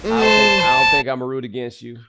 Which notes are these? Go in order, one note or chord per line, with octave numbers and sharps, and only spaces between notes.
C5 A5
A5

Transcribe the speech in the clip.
I don't think mm. I don't think I'm a root against you.